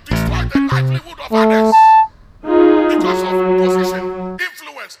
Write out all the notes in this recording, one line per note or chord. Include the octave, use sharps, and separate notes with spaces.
A1
A#1
C#4
C3
A3
A5
D#4 F4 G#4
F#3